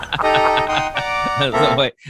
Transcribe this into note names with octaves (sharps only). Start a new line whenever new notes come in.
D#4 G4 A4 D#5 A#5
D#4 F#5 G5 C6 D#6
D5 F#5 A#5 D6
A#3 C4 A4 E5 A#5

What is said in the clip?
that's the way